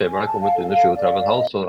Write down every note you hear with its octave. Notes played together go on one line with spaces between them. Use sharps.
G#5
A5
F5
A4
F5
D5
F5
D#5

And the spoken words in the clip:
feberen er kommet under 37,5, så